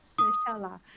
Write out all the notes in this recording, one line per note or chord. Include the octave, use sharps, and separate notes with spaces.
D#6